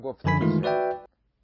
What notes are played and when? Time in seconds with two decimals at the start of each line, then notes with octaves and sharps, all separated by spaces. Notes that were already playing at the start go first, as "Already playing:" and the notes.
0.24 F#2 D3 F3 G#5 B5 B6
0.41 D#3 E3 G#3 A3 D#4 F4
0.63 F#4 B4 D5 E5 G5